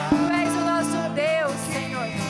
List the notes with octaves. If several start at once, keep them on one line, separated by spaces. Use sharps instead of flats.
D4